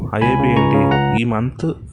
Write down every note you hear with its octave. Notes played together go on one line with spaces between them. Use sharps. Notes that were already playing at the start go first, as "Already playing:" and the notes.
C#2 G#5 B5
C#3
C#2 A#5 C#6
C#3
C#2 F#5 A#5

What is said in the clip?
ఐఐపి ఏంటి? ఈ మంత్